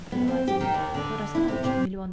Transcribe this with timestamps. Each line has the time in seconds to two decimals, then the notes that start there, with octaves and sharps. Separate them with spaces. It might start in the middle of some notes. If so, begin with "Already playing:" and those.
0.12 B3
0.28 C4
0.48 G4
0.61 D#3
0.74 D#2
0.94 D3
1.35 E4
1.48 C3
1.64 C3